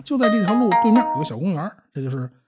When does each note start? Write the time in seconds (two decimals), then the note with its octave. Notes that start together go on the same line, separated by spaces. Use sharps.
0.23 D#5
0.48 G#4
0.71 A#3
0.96 D#4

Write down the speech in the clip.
就在这条路对面有个小公园，这就是